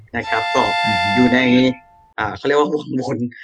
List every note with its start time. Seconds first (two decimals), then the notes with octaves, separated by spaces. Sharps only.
0.25 F5 A5